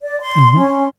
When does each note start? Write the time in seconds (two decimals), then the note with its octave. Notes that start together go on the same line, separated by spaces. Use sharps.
0.03 D5
0.20 C6
0.57 C#4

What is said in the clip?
Mhm.